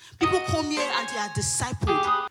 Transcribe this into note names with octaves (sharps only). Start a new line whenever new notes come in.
F#4 D#5 A#5
C5 C#5
G#5
G4 G#4 D6
B4 D#6